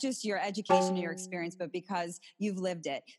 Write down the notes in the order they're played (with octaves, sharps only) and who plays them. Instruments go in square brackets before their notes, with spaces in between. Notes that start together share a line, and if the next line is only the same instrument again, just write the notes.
[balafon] F#3 F#4 C#5 G5 A5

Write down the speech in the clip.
just your education and your experience, but because you've lived it.